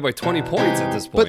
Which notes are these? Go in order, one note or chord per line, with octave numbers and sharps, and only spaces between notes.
E2 B2
C3 E3 G#3 D#4 G4 G#4